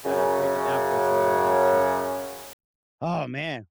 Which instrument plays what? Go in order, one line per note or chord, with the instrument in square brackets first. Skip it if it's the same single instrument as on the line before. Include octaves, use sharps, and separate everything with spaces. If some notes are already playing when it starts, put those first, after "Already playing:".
[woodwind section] F#2 C#3